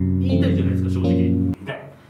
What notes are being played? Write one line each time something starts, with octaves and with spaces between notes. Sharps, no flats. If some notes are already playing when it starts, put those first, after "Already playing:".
Already playing: F#2 C3
E3 A3 C4
A#2
F3 A#3 C#4 F4